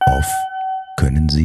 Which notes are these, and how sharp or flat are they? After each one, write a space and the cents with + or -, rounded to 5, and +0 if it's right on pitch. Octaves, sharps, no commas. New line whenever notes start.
F#5 +45